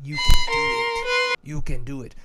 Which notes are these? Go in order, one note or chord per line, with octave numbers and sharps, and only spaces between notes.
B5 C7
A#4 C6
B4 C6